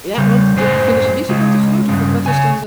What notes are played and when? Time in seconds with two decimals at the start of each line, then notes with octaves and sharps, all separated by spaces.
0.18 C#3 G3
0.56 F#2 A2 C5 G#5
1.29 C#3 G#3
1.89 G2 C#3
2.26 C#3 G#5